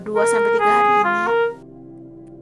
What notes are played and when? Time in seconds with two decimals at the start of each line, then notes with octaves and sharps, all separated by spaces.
0.16 A#4
0.60 G#4
1.04 F4
1.27 A#4